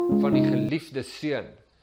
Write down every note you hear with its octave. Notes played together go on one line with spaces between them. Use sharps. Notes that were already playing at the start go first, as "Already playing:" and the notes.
Already playing: F4
G#3 C#4
C#3 D#4